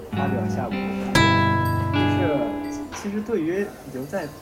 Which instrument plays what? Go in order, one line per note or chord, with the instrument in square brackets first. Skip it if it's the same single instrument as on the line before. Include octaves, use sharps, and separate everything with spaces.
[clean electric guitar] G#2 F#3
G3 C4
[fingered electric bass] G2 B2 D3 [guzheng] E4
[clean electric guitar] D4 G#4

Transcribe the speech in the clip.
发表一下我的观点，就是其实对于留在